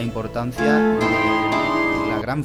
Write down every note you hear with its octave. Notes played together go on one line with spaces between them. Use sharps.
A3 F4 A4 G#5
D#4 E4 C5 G5 C6
G#3 D4 E4 C6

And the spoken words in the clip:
importancia de la gran